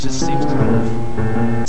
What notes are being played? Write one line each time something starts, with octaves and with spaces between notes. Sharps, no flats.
C3
E3
D3
C3
A2
A#2
A2
A#2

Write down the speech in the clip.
just seems kind of it